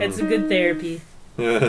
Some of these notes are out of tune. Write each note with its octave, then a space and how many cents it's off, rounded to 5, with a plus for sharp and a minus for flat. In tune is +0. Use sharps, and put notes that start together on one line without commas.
D#4 +0